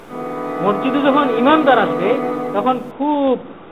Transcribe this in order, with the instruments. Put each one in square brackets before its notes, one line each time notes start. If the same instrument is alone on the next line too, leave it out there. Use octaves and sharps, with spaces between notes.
[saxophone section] D2 D#3 E3 B3